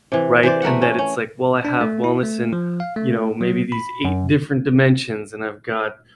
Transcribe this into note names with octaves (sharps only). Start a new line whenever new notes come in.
C3 E3
E3 C5 D5
A3 A#4 E5 F#5
C#4
C#4
D4
A3
E4
A3
F3
F5
A3
F#3
B5
F#2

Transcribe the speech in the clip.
right? And that it's like, well, I have wellness in, you know, maybe these eight different dimensions, and I've got